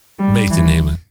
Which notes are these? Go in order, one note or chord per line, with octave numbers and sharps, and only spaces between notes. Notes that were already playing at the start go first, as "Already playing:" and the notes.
G3
E3